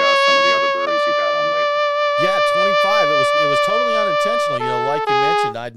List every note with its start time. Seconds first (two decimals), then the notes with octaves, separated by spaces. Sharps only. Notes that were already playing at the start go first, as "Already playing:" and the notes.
Already playing: C#5
0.87 D5
4.60 A4
5.06 G#4